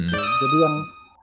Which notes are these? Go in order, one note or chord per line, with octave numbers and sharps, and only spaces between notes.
G6
D5
E6
D#6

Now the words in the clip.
Gitu. Jadi yang